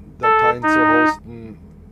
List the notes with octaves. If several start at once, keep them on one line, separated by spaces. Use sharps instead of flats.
A4
D#4